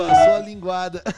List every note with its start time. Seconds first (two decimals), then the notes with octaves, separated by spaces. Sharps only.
0.09 F#5
0.17 E5